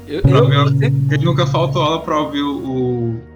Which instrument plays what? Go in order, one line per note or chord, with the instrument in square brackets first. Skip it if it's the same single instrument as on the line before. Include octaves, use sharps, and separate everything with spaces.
[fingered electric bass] A#2 C#3 C#4